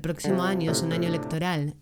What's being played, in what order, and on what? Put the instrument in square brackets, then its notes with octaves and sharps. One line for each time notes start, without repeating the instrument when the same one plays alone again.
[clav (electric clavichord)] D3
[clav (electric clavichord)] C3 [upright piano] F3
[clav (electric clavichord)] A2 [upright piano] C3
[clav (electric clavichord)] A2
[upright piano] D4